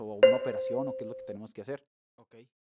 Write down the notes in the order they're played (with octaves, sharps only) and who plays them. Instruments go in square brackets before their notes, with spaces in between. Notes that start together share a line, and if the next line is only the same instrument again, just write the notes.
[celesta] C5